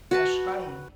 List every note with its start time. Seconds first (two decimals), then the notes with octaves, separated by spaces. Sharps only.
0.11 F#4 B4 A5